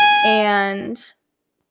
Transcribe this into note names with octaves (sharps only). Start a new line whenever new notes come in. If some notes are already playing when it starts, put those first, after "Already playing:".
Already playing: G#5